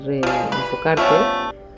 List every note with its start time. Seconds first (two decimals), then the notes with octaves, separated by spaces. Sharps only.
0.23 F3 G#3
0.52 B4
0.97 F3 A3 B3 C#4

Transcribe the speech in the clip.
reenfocarte